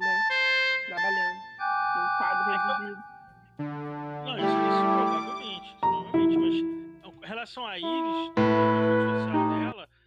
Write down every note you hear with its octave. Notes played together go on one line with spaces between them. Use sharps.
A5
C5
A5
G5 G#5 D6 F#6 G6
D3
G3 A3 E4 G4
D6
A#5
E4
E4
E4
A2 E4 B4
D#4 G4